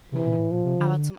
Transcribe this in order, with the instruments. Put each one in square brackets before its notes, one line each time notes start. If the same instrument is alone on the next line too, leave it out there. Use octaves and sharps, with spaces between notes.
[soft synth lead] C3 [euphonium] E3
[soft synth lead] A#2
A2
[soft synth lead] A#2 [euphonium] F3
[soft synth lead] C3
D3